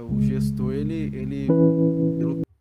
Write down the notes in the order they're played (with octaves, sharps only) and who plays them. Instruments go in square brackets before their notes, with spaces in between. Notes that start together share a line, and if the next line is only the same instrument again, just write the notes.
[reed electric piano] C#2 C#3 G#3
E3 C#4 E4 B4